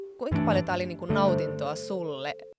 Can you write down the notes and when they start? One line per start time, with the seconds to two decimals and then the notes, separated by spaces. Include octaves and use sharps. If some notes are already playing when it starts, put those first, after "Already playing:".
Already playing: G4
0.31 G2 E3 A3 D4
1.09 G2 D3 A3 A4
1.28 C5